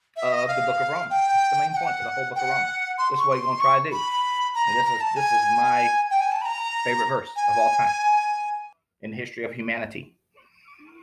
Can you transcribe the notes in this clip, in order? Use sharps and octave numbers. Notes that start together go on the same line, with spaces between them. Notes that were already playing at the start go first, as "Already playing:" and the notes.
E5
D#5
F5
G5
G5
F#5
G5
F#5
C6
C#6
C#6
C6
C#6
B5
A#5
A#5
A5
G#5
G5
G#5
A5
B5
A#5
G#5